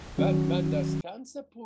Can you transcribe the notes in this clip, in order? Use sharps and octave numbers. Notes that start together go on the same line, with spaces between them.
D#3 F#3 C#4 F#4